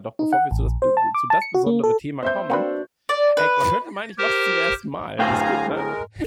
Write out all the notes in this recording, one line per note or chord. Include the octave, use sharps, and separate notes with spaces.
D#4
F#5
A1
A#1
C5
A5
D6
A5
C#7
F#4
A#3
A4
B3 C5 E5 G6
A#3 C4 D4 F#4 B4 F#5
D5
B4
G4 A#4 C5
D2 A2 F5 G5 G#5 A#5
G#3 A#4